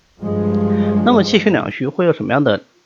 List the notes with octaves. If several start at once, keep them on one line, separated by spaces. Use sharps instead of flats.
G2 F3 G#3